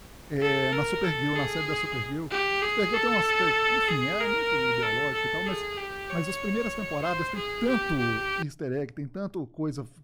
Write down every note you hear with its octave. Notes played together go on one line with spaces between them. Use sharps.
A4
A#4
A4
G#4
G4
G#4
A4
G#4
A#4
A4
A4
G#4
G4
C#5
C5
G#4
G4
G4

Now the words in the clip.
é, na Supergirl, na série da Supergirl. Supergirl tem umas. tem- Enfim, é muito ideológica e tal, mas. Mas as primeiras temporadas tem tanto easter egg, tem tanto coisa